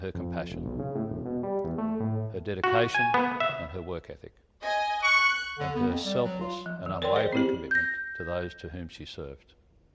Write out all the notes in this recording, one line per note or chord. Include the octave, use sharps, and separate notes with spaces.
F2
E1
B1
C#3
A2
E1
B2
G3
E2
A3
A2
F#4
G#5
B3
E5
D#5 G#5
C#6 F#6
D3
B3
F2
G3
F#3
F4
F3
D#3
A#4 B4 C#5 D5 G5 C6
G#4 B4 C5 D#5
C4 E4 G4
G6 A#6